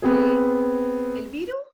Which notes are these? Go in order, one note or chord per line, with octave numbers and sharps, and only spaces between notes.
B3 C4 G#4